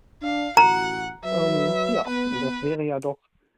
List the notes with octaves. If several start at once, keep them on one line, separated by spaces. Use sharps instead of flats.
D4 F5
A1 F#4 F#5 A#5
F#3 B4 E5
B3 B4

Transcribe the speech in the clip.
ähm, ja, das wäre ja doch